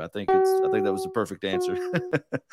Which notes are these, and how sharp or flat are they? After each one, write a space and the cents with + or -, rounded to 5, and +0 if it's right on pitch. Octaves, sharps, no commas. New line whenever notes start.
F#4 +45
F#4 -35